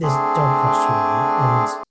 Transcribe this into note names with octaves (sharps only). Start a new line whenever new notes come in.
A3 C4 D4 G#4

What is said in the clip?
this dog costume on, and